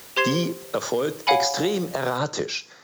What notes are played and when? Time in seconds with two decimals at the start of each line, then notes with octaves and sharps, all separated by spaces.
0.16 G4 C5 C6 G#6 C7 E7
1.27 C#5 F5 F#5 G#5 B5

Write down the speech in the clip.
die erfolgt extrem erratisch